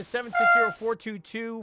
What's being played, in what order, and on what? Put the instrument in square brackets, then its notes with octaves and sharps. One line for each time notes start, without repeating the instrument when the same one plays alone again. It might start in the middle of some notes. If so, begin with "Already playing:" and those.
[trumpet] F5